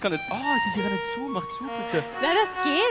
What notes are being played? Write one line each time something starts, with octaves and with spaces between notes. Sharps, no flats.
G5
A#5
A#4
C#6
A#3
F#4
F#4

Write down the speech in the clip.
gar nicht? Oh, es ist hier gar nicht zu. Mach zu bitte. Nein, das geht